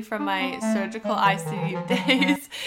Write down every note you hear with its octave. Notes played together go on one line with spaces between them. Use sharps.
D4
C4
A3
G#3
E3
D#3
F3
E3
F3
F#3
F3
F#3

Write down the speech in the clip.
from my surgical ICU days,